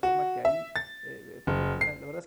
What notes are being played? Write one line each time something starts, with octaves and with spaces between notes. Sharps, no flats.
F#4
E5
A6
F#1
C7